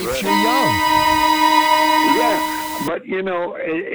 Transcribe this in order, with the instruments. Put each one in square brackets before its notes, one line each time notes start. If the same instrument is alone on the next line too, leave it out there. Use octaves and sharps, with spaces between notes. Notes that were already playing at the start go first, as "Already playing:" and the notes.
[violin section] D#4 B5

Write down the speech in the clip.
keeps you young. Yeah, but you know, it,